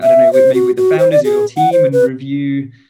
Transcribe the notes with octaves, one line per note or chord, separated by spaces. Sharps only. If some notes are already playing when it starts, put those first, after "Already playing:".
E5
C5
F#4
F#4
C5
D5
G#4
F#5
C5
B4